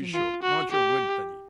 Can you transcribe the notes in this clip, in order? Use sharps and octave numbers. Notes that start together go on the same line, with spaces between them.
F4
F#4
G4